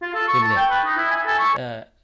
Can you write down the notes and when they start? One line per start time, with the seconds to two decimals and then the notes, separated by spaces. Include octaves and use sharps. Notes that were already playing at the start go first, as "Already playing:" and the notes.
0.02 F4
0.14 A4
0.28 C#6
0.41 A5
0.56 G5
0.70 B4
0.85 D#4
0.97 E4
1.11 G#5
1.26 A4
1.39 C#6